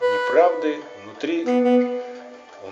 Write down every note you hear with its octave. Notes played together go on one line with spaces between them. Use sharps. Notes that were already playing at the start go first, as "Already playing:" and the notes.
Already playing: B4
B3
B3